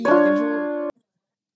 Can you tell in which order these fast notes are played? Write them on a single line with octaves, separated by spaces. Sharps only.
C#5 D4 F4